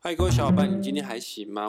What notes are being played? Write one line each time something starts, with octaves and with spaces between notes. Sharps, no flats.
E2
B2
A2
F#3
G3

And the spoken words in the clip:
嗨，各位小伙伴，你今天还行吗？